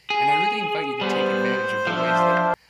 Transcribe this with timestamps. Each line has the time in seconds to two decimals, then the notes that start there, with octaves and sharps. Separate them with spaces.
0.10 G#4
1.01 G3 B3 C5
1.87 F3 D4 F4 E5